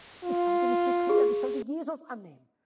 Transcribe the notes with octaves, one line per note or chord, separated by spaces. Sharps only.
F4
G4 G#4